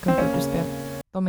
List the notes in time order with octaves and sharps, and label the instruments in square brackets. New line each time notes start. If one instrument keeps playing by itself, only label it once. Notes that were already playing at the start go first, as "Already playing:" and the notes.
[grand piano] C4
A#3 C#4
C#3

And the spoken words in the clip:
Computerspel. De